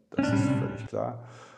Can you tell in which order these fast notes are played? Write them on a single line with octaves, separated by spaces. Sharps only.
C#4 D4 A2 G3 C3